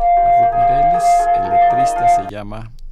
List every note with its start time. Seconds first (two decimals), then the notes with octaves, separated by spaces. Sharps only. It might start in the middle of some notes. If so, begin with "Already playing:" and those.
Already playing: A#3
0.16 F4 G4
0.42 A#3 G4
0.52 G#4
0.61 G4
0.68 F4
0.94 A#3 G#4
1.19 F4 G#4
1.44 F3 A#4
1.61 D5
1.70 A#3 D#4
1.79 D#5
1.96 F3 F5